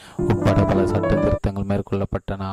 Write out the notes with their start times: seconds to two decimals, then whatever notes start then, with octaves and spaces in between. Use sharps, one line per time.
0.19 G2 F4
0.37 E3 D4
0.47 E4
0.56 G2
0.75 G2 F4
0.89 A4
0.94 E3
1.03 C#5
1.12 G2 D5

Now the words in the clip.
உட்பட பல சட்ட திருத்தங்கள் மேற்கொள்ளப்பட்டன.